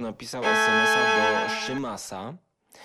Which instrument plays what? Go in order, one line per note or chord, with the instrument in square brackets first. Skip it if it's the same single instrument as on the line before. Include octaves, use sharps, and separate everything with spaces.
[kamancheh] A3 G#5